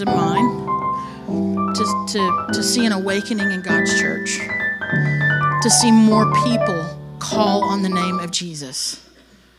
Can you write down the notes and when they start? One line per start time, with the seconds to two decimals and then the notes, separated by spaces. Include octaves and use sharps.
0.07 D2 C3 E3 G3 F#5
0.22 G5
0.37 B5
0.67 C6
0.82 C6
1.28 G2 E3 G3
1.57 D6
1.68 E6
1.78 D6
1.88 C6
2.18 C6
2.28 D6
2.38 E6
2.48 A2 G3 F#6
2.79 G6
3.08 G6
3.40 A6
3.69 A2 G3 A6
3.78 B6
3.89 A6
3.99 B6
4.40 C7
4.49 B6
4.60 A6
4.81 G6
4.90 D2 D3 F#3 A6
5.05 B6
5.21 A6
5.30 F#6
5.41 D6
5.51 C6
5.61 A5
5.71 F#5
5.80 A5
6.11 D2 D3 F#3 C6
6.21 D6
6.32 C6
6.42 D5
6.51 E5
6.61 D5
7.31 A2 E3 G3 E5
7.46 F#5
7.62 B5
7.92 D6
8.01 E6
8.12 D6